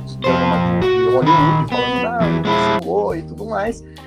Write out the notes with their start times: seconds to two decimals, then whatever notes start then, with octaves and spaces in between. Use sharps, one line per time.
0.24 F2 C5
0.82 F#4
1.22 D#3 B5
1.72 B3
2.20 E2 E3
2.45 G#3 E4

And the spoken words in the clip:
dando uma de, de Hollywood, falando, não, ele dissimulou e tudo mais,